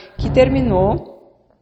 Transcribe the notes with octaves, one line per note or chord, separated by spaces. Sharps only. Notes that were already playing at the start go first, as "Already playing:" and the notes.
G#1 D2 C#3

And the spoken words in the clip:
que terminou.